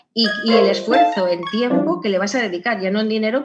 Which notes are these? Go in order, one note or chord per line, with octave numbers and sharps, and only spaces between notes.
D#5 G#6
F4 A#4 C5 C#5 E5
D#4 A4 F5 A5
A#5
C#6 G#6
E3 F3 G3 D4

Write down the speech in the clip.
y, y el esfuerzo en tiempo que le vas a dedicar, ya no en dinero